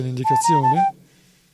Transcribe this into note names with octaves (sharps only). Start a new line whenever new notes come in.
A5
A#5
A5
G5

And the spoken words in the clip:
è l'indicazione